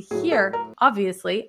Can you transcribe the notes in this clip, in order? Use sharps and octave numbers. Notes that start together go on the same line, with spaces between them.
A2 F#3 A3 G#4
A4
A#4